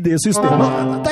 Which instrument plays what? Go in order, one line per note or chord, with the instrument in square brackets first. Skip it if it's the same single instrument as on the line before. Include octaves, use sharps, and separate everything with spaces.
[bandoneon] G#3
C4
D3
C3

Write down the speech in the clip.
det systemet Det